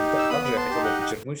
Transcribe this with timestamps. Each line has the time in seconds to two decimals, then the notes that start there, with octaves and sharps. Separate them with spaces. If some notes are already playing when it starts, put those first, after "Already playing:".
Already playing: D#4 G4
0.18 E6
0.30 B3 B5 D#6
0.45 B5
0.56 A5 C6
0.70 D#4 G4
0.84 D#5 F#5
1.01 F#5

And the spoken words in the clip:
также я хотел бы подчеркнуть,